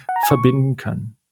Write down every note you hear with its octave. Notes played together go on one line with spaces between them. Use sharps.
F#5
A#5
G#5
C#6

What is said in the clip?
verbinden kann.